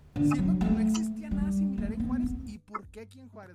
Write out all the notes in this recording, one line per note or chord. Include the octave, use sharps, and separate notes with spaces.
D3
F#3
A3
G3
A3
B3
C4